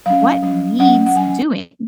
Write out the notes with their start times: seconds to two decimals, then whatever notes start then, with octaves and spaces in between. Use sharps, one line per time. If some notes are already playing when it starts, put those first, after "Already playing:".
0.06 F#3 C#4 F5
0.42 F#3 C#4
0.79 F#3 C#4 F#5
1.06 F#5
1.16 F#3 C#4 G#5